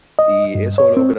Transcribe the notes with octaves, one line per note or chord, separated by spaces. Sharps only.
D#5
G2
C#5
C4